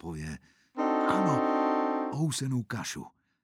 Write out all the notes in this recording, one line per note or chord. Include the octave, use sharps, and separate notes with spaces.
C4 D4 D#4 F#4 A4